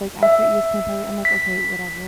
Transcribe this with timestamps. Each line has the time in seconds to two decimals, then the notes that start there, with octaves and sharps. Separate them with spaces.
0.23 E5
1.25 B6